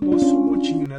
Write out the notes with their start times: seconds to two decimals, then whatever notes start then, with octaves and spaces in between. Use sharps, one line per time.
0.02 D4
0.12 F4
0.22 C#4